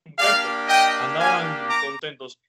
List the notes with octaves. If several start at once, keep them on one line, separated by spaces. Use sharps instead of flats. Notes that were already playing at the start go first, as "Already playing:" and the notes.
A#3 D4 G4 D5 F5
D#5 G5
F5 G#5
A#5 D6